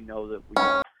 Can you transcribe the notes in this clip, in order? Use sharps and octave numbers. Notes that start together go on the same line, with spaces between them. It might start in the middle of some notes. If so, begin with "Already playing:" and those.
C#4